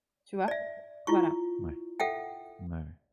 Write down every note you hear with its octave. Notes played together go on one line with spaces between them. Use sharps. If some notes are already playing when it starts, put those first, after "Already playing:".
D5 E5
E4 F4 C#6
A4 E5 F#5 G5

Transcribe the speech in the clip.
Tu vois? Voilà. Ouais, ouais.